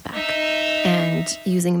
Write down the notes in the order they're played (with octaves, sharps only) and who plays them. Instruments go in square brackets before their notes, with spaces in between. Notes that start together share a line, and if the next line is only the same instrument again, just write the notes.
[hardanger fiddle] D#4 E5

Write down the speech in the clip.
back and using